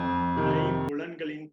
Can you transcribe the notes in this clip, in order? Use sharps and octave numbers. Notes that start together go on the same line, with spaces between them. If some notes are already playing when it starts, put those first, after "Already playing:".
Already playing: F2
C3 D#3